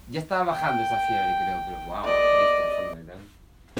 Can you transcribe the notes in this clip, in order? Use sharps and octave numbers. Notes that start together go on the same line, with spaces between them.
G5
D5 D#5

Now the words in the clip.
Ya estaba bajando esa fiebre, creo, pero wow, que este el Fortnite, ¿no?